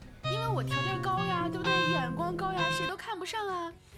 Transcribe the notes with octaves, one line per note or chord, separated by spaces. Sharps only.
C3 D#5
C3
A#2 C#5
F4
F3 C#5
E4
E3 C5
E3
G#3
F4
D#3 C5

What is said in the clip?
因为我条件高呀，对不对？眼光高呀，谁都看不上啊。